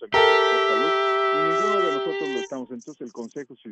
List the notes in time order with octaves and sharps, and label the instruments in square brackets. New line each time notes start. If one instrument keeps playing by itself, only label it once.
[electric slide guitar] G4 [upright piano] A4 A#4 [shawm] E5